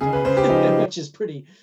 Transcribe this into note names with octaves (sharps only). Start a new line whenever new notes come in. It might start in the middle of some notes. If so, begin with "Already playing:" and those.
C#3 G#4
B4
C#3 C5
G4
F3 D#4